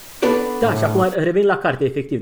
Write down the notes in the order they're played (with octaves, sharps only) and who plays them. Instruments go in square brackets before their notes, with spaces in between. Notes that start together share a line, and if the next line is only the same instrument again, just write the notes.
[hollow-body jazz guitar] B3 D4 A4 B4 D5